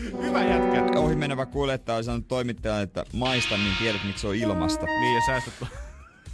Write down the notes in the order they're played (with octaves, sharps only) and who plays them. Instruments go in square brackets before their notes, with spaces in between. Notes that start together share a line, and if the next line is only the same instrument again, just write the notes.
[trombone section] F#3 G3 B3
[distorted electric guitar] F3 D#4
[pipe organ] D#4
A#5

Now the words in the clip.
Hyvä jätkä. Ohi menevä kuljettaja on sanonut toimittajalle, että maista, niin tiedät miksi se on ilmasta. Niin ja säästöt...